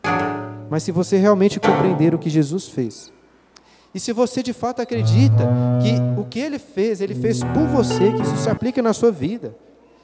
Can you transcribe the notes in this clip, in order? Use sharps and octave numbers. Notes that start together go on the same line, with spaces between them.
F#3 D4 G#4
A2
B2 D3 F3 A3 A#3 C4
A2
B2
B2
E2
A4 F7
A2 D3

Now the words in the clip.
Mas se você realmente compreender o que Jesus fez, e se você de fato acredita que o que ele fez, ele fez por você, que isso se aplica na sua vida.